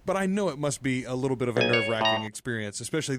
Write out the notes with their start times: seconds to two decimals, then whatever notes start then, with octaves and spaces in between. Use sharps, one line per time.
1.57 B1 G#5
1.73 C#5
2.01 A2 A#5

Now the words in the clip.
But I know it must be a little bit of a nerve wracking experience, especially